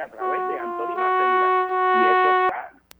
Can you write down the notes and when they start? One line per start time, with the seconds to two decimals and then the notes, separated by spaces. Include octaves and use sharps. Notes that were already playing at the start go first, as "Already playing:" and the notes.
0.21 F#4
0.58 F4
0.96 F#4
1.71 F#4